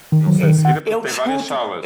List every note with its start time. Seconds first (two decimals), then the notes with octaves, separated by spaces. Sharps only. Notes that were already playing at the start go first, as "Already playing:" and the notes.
0.12 D#3
0.27 F#3
0.43 D#3
0.58 D#3
0.65 F#5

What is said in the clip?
Não sei de seguida porque tem discuto, várias salas.